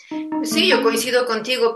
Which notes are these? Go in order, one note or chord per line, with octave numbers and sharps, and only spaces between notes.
D#4
D#4
A3
C#4 A#5